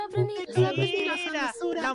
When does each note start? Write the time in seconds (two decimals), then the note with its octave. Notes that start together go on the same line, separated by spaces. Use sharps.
0.17 B2
0.57 B2
0.77 C3